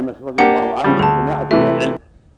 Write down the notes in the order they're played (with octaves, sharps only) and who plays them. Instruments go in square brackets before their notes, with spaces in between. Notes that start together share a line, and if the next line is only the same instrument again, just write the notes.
[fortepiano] A#3 D4 G4 [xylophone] F#5 C#7
[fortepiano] C#3 F3 G3
[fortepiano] D2 [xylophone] G#4 A5
[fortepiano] C3 E3 A3 [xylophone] E5